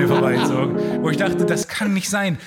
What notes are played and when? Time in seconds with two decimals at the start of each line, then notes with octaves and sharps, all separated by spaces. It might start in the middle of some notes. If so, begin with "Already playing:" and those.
Already playing: D3 F3
0.09 G#3
0.25 B3
0.41 D3
0.58 F3
0.74 G#3
0.91 B3
1.07 D3
1.23 F3
1.40 G#3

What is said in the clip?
mir vorbeizog. Wo ich dachte, das kann nicht sein.